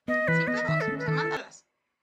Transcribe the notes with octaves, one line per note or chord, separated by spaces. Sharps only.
B3 D#5
E3 B4
B3 D#5
D#3 E5
A4
A3
C#4
B4
D#3 A4